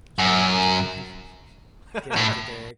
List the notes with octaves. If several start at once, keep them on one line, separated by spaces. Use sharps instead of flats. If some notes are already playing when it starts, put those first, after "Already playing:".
F#2
A2